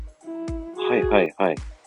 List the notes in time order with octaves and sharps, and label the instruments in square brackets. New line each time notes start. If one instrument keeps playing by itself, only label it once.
[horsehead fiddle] E4
F#4 G#4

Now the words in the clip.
はいはいはい。